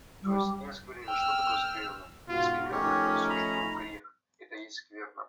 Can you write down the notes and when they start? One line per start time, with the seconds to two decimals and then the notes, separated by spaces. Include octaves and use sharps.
0.23 G3
1.08 G5 E6 F6
2.29 G#2 B2 F4 F#4
2.71 F3 A3 C#4 D#4 G4 A#4 C#5
3.29 A#5 B5